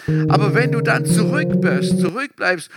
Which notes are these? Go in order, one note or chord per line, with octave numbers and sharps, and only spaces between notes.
D#3
C#3
F3
F#3
F#3